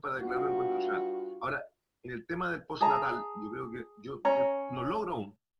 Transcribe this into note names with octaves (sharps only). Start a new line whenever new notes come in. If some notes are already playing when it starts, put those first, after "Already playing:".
G2 F4 F#4
G#4 A5 A#5
C#4 C#5 A#5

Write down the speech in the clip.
para declararlo inconstitucional. Ahora, en el tema del postnatal, yo creo que yo, yo no logro aún,